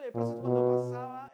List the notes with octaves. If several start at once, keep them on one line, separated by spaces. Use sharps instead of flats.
A#2
B2